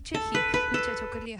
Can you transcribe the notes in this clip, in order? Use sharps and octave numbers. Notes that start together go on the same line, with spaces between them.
A4
B4
B4
A4